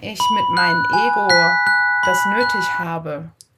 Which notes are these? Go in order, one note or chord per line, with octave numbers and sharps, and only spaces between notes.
B5
F#6
G#5
F#6 B6
F#6
B5
F#6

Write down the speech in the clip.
ich mit meinem Ego das nötig habe,